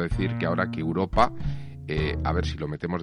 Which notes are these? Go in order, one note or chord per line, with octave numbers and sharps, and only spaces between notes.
A#2
C3 E4
E2 C#3
D#2 B2